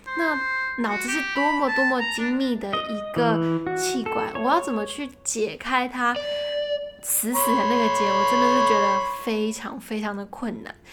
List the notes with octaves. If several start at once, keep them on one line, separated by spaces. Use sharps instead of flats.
C5
F#4
G4
B5
A5
A#5
D4
D#5
E3
F#4
A4
C#5
D5
C#5 B5 C6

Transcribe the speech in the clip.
那脑子是多么多么精密的一个器官，我要怎么去解开它？死死的那个结，我真的是觉得非常非常的困难，